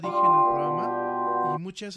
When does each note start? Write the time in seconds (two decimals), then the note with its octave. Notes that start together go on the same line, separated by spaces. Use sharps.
0.03 G3 F4
0.24 F4
0.45 B3 G4
0.64 B2
0.85 G3 G4
1.05 F4
1.26 B3